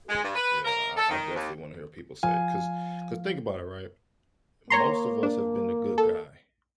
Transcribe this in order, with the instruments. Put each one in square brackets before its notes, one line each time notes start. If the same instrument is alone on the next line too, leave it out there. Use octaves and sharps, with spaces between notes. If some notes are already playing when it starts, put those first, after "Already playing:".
[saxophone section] G#3
G2
B4
A#4
A4
D#3
D#2
[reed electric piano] F3 F5 [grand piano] G#5
[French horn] A#3 [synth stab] C#5 A#5 C6
[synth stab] D4
A4